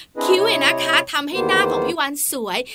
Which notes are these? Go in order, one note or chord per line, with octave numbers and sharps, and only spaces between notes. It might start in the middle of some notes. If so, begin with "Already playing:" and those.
C4 D4 E4 G#4 B4 D#5
C3 E4 C#5 D#5
E2 D#3 A#3 B3 C5